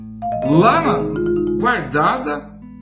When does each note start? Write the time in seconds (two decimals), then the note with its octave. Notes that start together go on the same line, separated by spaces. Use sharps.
0.22 A#2 F5
0.25 A#3
0.32 D#5
0.42 D#5
0.53 D#3 G#3 C5
0.84 C3 D#3 G#3 G#4
1.00 D#4
1.16 D#3 G#3 F4
1.26 F4
1.36 D#4
1.47 A#2 G#3 F4